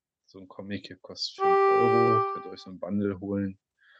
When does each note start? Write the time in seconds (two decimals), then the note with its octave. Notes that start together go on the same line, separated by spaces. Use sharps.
1.41 G4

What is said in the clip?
so ein Comic hier kostet 5 Euro, könnt ihr euch so ein Bundle holen